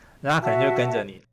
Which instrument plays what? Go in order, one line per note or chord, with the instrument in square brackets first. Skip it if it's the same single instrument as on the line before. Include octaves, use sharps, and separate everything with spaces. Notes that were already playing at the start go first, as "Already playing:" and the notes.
[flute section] F#4 E5 A5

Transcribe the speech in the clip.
那他可能就跟着你。